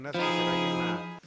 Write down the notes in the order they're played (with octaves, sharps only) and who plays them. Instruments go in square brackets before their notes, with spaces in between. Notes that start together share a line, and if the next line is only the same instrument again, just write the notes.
[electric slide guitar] F3 D#4 [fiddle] E4 G#4